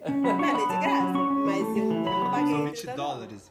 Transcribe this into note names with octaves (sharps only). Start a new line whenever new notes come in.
C#4
F#3 B5
D4 C#6
B3 B5
F#3 A5
C#4 B5
F#3
C#4 C#6
C#4
E3
A3
A3
E3
F#3 B5
B3
D4
D3